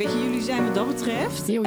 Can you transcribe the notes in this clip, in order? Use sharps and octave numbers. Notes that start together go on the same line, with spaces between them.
B2 F#3 A3 D4
B2 F#3 A#3 D4 F#4
F2 D3 F#3 A3 C#4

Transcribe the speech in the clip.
Weet je, jullie zijn wat dat betreft Heel jong.